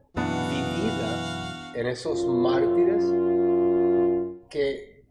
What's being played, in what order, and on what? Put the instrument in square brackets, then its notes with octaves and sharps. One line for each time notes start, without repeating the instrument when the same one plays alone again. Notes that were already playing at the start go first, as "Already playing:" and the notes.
[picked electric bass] F#2 B2 [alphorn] E3 [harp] B3 D4 D#6 [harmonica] F#4 F5
[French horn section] F#2 F4